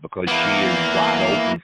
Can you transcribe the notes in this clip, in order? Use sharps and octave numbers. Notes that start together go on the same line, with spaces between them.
A#3 B3 E4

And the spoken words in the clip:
because she is wide open